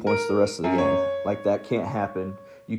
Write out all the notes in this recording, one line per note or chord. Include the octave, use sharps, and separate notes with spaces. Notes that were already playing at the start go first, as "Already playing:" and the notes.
A#4
F#2
C#5